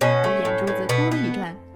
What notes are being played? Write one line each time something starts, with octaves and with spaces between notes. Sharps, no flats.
B2 C#4
A3
A2
A2
B2 B3
B3